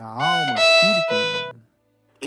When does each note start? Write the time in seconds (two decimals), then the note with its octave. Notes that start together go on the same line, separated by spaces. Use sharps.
0.21 F#5
0.57 E5
1.09 B4